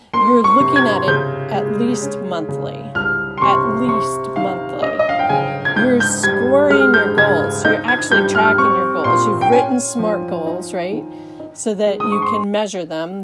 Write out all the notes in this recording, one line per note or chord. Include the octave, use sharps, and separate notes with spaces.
A#3 C6
C#6
C3
G#6
C#3 G6
G#3
C#4
C#3
C2 F6
C6
C3 C#6
C3 C#6
D#3 F5
C#4 D#5
D#5
F5
G5
C#3 G#5
G#6
G#2 G6
G6
G3 G#6
G#3 F6
G6
C#3 G#6
D#4 G6
G#6
G3 G6
F6
C4 C#6
A#2 C6
G5
C#4 G#5
F3
D#4
D#3
D#4
G#3
D#6
C#6
C6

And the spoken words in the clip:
you're looking at it at least monthly. At least monthly. You're scoring your goals. So you're actually tracking your goals. You've written SMART goals, right? So that you can measure them.